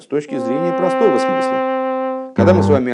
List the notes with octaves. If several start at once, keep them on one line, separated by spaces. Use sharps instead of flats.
C4
G2 A#2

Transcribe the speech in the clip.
с точки зрения простого смысла. Когда мы с вами